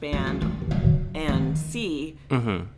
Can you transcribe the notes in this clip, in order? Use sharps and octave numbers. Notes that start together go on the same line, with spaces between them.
G3
A3
G3
F#3
D#3